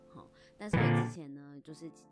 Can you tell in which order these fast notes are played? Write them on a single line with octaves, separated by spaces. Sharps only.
E3 A#2 D3